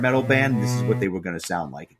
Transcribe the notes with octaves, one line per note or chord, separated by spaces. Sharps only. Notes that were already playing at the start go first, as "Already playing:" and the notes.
A#2
B2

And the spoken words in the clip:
metal band, this is what they were going to sound like.